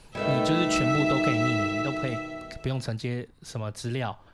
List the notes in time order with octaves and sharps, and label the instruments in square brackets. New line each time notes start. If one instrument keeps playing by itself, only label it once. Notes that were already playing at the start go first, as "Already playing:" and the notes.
[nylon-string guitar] B2 D#3 [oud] G3 A3 [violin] E5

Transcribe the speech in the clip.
你就是全部都可以匿名，你都可以不用承接什么资料，